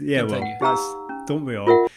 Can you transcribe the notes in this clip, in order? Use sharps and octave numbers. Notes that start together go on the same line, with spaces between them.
B4
F#5
D#4 G4 F5 A#5 E6
C#4
F4 A#4 E5 F#5